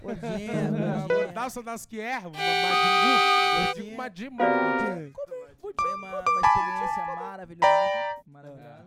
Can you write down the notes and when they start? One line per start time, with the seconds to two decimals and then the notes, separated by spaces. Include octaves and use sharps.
0.53 D#3 G#3 A3
1.10 B4
2.36 G4 F#5
2.71 D#6
4.40 B3 C4 F#4 G4 A#4 D5 F5
5.79 D6
6.26 D6
6.43 G#5 A5 B5 D6
7.62 D5 G5 A#5 B5